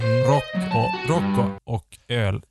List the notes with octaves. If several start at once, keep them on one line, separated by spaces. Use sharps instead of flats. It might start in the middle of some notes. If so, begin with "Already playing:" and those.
C5
D#5
F#3
A5
F#4
G2